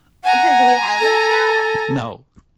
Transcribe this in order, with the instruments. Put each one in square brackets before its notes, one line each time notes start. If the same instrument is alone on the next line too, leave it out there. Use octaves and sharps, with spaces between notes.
[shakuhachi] F#5 [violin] G#5 A#5
[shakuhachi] A4